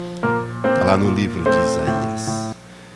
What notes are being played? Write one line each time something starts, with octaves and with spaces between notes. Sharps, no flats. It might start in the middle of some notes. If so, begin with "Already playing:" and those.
Already playing: F3
A#2 A#3 A#4
A#3 C4 C5
A#2
A3 C4 C5
A2
A2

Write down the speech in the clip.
Está lá no livro de Isaías.